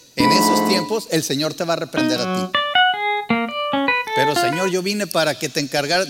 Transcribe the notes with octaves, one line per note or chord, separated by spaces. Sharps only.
G#2 F3 A3 D4 B5
D#4
F#3
D5
F#5
G#4
A#3
D5
C#4
B4
A4
F4
B4